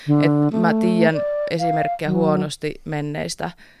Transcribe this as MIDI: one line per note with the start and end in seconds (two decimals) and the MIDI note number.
0.07 0.48 50
0.52 1.07 57
1.13 1.46 74
1.60 1.94 77
2.06 2.42 54